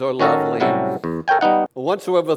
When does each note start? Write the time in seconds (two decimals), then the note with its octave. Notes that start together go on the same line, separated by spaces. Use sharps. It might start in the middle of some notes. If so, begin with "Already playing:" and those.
0.19 D#3 C#4 F#4 A4 A#4
0.60 A2 C3 F#3 G3 C#4 A4
1.04 E2
1.28 A4 A#4 C#5 G5 G#5
1.41 G3 B3 D#4 F#5